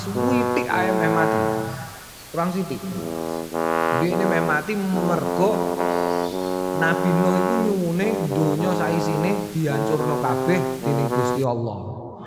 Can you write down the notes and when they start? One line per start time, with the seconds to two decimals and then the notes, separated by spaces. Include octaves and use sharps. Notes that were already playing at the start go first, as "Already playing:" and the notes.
0.15 B2
0.72 A2
2.95 E2
3.52 E2
4.08 E2
4.92 E2
5.20 F2
5.48 F2
5.76 F2
6.32 F#2
8.01 G2
8.28 G2
8.57 G#2
9.69 A2
9.97 B2
10.25 C3
10.81 A#2
11.09 B2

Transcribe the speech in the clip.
suwitik ae meh mati. Kurang sithik. Dene meh mati mergo Nabi Nuh iku nyuwune donya saisine dihancurno kabeh dening Gusti Allah.